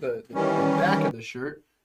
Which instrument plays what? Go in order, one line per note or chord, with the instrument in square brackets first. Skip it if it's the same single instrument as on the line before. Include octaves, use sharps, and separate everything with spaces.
[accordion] D#3 E3 G3 C#4